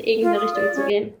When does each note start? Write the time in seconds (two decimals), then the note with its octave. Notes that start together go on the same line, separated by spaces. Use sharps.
0.22 F4
0.36 D#6
0.54 D5
0.75 C#4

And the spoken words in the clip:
irgendeine Richtung zu gehen.